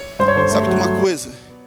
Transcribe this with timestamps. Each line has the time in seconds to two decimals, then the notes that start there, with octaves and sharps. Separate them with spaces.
0.19 G2 C5
0.28 C#5
0.36 D3 C5
0.51 A3
0.67 F#3